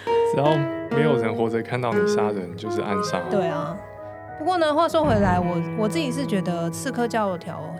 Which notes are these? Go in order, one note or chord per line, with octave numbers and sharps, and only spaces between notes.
A#4
E4
A#3
G#3
F4
G#3
C5
F#3
D4
B1 G#2 E3 F#3
E1 G2 C#3 G#3
E3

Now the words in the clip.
只要没有人活着看到你杀人，就是暗杀。对啊，不过呢，话说回来，我我自己是觉得刺客教条